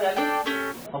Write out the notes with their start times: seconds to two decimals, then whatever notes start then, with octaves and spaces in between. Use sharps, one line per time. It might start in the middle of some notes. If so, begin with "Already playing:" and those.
0.16 D4 A4 D5 G5
0.46 A3 C#4 G4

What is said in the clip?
de alguien. O